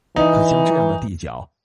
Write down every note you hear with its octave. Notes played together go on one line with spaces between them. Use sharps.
E3 D#4